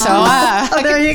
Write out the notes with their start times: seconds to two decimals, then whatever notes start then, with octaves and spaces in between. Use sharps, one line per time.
0.01 A3
0.09 E4
0.18 F#3
0.27 F4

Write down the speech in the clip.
so uh, oh, there you